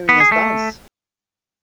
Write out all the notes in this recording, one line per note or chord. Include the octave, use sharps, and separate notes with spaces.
B3
G#4
A3